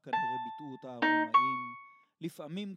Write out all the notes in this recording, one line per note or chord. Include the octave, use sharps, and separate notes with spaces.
A5
D#4
C#6